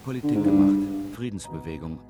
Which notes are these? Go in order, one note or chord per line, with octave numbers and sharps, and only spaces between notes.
D3
G#2
G2